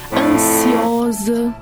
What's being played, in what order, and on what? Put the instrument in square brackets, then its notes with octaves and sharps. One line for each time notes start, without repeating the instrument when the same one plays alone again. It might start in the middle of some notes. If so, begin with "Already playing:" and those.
[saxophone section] F2 A2